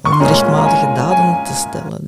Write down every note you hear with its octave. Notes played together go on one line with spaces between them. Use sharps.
C#6
C6
A#2 G#3 C#4 A#5
A#5
G#5
G#5